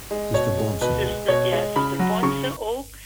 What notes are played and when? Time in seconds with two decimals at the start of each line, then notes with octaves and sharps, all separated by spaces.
0.11 G#3
0.34 B2 C#5
0.58 G#3
0.81 B2 B4
1.05 G#3
1.28 B2 C#5
1.52 G#3
1.76 C#3 B5
1.99 F#3
2.23 C#3 C#6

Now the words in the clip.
Zuster Bonse. Zuster, ja, zuster Bonse ook.